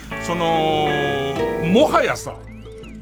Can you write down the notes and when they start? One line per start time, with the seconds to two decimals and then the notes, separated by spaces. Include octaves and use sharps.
0.11 A3 C#4 G4
0.54 G#2 F#3 F4
0.87 B3 G4 G#5
1.36 A#1 G2 E4 A#4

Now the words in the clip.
その、もはやさ、